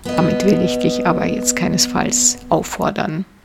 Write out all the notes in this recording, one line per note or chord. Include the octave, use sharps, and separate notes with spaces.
B3 D#5